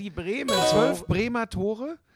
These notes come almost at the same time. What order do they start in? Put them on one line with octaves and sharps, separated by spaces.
C#5 B4 F#4 D#4